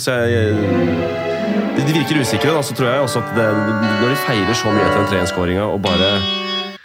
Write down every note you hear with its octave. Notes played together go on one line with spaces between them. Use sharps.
G2 B6
E3 B3 C4 F4 B4 C5
G#4 E5
G3 G#3 A#3 C4 C#4 E4
G5 A5 C#6
A4 C#5 D5 F5 G#5 B5
D3 G3 G4
D4 C#5 F6
F#4 E5
E2 E3 E4
G2 D3 G3 C#5 B5 F6
E4
G3 F#4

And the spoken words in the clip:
så jeg, de, de virker usikre. Da, så tror jeg også at det, Når de feirer så mye etter den 3-1-skåringa og bare